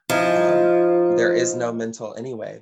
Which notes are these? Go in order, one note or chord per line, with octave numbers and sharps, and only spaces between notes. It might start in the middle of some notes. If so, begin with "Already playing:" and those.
F3 D#4 E4 G#5